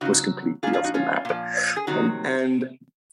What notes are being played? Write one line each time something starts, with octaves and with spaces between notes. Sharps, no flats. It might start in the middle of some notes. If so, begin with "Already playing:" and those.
C#3 F#3 D#4 F#4
A#2 F3 F4 G#4
F4 G#4
D#4 F#4
C#4 F4
A#2 F3
G#4
C3 D#3 F#3 D#4 F#4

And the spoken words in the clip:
was completely off the map. Um, and